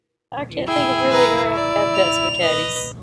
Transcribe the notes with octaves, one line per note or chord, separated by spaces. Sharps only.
E4 G#4 G5
B4 A#5
D5
F7
B4 D#5